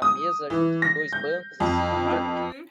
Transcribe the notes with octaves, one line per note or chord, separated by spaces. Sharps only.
D#6
E3
A#6
G6
F2